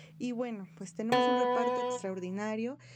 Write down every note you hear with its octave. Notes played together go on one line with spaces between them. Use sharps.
B3